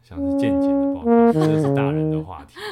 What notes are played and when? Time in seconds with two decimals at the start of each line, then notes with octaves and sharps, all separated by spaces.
0.16 C#4
1.04 A#3
1.34 D#3
1.63 C#3
1.92 D#3